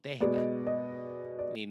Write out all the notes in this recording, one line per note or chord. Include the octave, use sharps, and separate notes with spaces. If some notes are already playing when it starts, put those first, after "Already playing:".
B2 G#3 B3 D5
D#5
D#5
D5